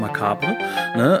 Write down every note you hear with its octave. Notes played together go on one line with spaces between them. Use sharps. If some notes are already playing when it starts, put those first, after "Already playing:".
Already playing: F3 A5
D3
F3
F3 G5
G2 G5
F3 G#5
F3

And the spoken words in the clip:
Macabre. Ne?